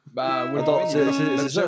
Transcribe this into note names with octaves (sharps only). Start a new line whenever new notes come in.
E4
D#4
C#4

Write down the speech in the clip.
Bah, Wolverine, Attends, c'est- pas- ça.